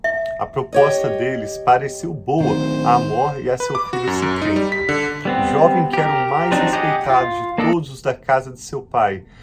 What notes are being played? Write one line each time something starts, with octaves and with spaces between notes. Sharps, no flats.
E5
G4 C#5 D#5
D1 D#3 C5
B4
D6
F#4
F#2
F#2
D#4
G3
B6
D3
G3 B3 C4
G4 A#4
F3 F#3 C4 D4 D#4
G4 G#4 D#5 F#5
F4
A#3 D4 A4 D5 D#5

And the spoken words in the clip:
A proposta deles pareceu boa a Amor e a seu filho Siquém. O jovem que era o mais respeitado de todos os da casa de seu pai